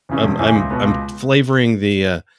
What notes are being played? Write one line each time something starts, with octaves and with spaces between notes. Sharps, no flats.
E2 C#3 E3 C#4
E1
E2 C#3 E3 C#4
C#2
B2 B3
C#2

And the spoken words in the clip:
I'm I'm I'm flavoring the uh,